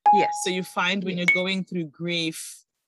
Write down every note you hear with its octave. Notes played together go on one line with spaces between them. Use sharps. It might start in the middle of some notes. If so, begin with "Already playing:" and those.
G#5
C#7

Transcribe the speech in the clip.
Yes. So you find when Yes. you're going through grief,